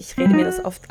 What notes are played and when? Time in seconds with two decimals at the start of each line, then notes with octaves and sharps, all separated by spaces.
0.18 C4
0.26 G3
0.33 D#4
0.41 F#4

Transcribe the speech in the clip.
ich rede mir das oft